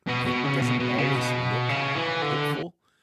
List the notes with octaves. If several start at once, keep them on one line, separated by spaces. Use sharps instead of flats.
B2
B2
C#3
B2
B2
C#3
B2
C#3
E3
D3